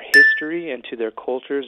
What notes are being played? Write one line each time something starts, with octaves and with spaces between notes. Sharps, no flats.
A6